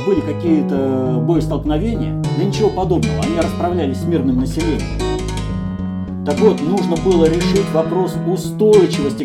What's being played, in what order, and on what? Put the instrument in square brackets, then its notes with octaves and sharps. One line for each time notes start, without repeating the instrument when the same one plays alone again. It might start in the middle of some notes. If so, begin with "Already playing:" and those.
Already playing: [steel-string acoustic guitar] G#4 B4
[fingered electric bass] G#2
F#3
G#2
D#3
G#1
G#1
D#3
[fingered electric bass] C#3 [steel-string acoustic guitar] F#4 A4
[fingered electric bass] E1 [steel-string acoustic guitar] F#4 A4
[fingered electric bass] D#2
[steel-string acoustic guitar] A3 C#4
[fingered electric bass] E1
[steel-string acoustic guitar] G#3
[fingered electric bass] F#2 [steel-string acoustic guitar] G#3
[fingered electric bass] F#2
E3
G#1
[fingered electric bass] G#1 [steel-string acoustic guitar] F#3 A3
[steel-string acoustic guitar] E4 G#4
[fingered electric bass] G#1
[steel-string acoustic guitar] D#4 F#4
[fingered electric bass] G#1 [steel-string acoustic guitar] G#3
[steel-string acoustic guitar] F#3
G#3
[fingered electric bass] F#2
F#2
F#2
[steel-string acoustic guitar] G#3
[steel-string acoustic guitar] F#3 A3 [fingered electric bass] B3
[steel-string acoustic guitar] G#3
[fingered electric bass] B3
[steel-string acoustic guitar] F#3
[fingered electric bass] F#1 [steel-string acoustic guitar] G#3
[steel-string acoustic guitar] F#3
[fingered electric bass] E3 [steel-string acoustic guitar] G#3
[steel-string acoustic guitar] B3
F#3 A3
[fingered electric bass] E3 [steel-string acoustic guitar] G#3 B3
[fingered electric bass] E3
E3
E3
[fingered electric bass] E3 [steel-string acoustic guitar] A3 C#4
[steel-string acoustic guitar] G#3
[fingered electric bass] A2